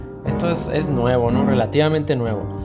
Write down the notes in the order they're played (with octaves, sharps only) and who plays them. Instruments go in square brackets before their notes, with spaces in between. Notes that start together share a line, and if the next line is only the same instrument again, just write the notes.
[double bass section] F#2 D#3 G#3 B3
F#2 D#3 F#3
F#2 D#3 G#3 B3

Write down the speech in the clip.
esto es, es nuevo, ¿no? Relativamente nuevo.